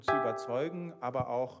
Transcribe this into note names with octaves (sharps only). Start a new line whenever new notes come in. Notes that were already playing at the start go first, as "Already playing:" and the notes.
G4 E5 G#5